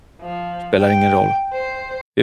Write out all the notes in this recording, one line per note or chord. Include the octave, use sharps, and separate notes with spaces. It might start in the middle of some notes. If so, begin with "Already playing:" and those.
F3
G5
C5